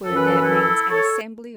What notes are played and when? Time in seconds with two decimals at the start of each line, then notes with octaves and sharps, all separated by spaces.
0.05 F#2 E3 C#4 A4
0.16 B4
0.25 A4
0.35 B4
0.44 E4 A4
0.89 A4 C#5